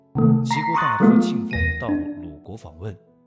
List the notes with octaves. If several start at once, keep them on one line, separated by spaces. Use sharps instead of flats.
C3 D#3 A3
A#5 B6 C7
A#5 C6 C#6 D#6 F#6 A6
F#3 G#3 A3 B3 F4
E2 A#6 D#7
D4